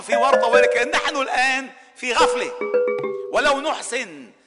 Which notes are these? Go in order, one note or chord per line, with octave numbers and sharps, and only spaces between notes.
D5 F5
C5 D#5
B4 D5
B4
G#4
B4
G#4
G4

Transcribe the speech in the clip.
في ورطة ولكن نحن الآن في غفلة. ولو نحسن